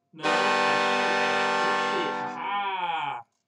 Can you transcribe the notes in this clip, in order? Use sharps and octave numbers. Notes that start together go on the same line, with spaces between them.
D#3 G3 B3 A5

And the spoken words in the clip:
Não, aqui, é aqui, haha!